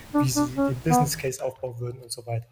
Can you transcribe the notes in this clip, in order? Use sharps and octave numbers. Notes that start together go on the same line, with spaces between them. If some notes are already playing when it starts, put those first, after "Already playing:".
D4
D4
C#4
B3